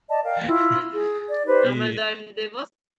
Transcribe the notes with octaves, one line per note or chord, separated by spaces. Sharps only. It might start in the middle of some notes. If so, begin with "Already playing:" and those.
D5 D#5 A5
A#4 F5 G5
E4 F4
G#4
D5
D#4 G4 B4 C5